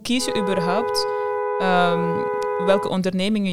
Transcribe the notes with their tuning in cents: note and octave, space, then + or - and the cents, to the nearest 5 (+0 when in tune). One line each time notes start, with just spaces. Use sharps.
G#4 +0 B4 +10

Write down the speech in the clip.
kies je überhaupt welke ondernemingen